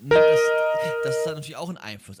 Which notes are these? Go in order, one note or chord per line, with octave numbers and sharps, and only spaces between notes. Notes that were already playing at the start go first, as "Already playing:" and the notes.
A#4 D#5